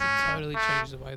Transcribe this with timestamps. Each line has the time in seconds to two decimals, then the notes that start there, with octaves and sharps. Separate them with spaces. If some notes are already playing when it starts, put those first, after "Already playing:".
Already playing: C#4
0.55 A3